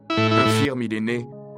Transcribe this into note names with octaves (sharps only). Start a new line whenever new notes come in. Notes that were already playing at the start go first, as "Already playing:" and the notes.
E4
A2
E4
A2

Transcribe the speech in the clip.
Infirme il est né,